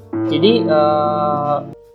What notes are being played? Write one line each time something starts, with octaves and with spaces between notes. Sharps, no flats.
A2
F3 A3
A2
F3 A3
C#3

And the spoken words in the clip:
jadi uh,